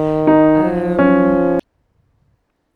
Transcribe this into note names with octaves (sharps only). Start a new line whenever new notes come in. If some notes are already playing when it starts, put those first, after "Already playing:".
Already playing: D#3
D#4
F3
C#4